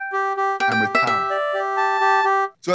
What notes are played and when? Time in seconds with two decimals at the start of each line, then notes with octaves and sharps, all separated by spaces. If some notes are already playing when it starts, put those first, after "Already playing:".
Already playing: G5
0.13 G4
0.37 G4
0.60 G4 G5
0.72 G5
0.84 G4
0.95 E5
1.07 G4 E5
1.30 D5
1.54 G4
1.77 A5
2.01 G4
2.24 G4